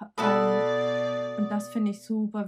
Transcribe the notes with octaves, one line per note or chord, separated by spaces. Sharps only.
B2 F#4 A4 D5 A5 B5 D#6